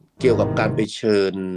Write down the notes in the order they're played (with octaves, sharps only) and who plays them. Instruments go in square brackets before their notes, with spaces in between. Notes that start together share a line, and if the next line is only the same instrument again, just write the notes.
[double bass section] G#1 E2 A2 C3 D#3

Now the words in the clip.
เกี่ยวกับการไปเชิญ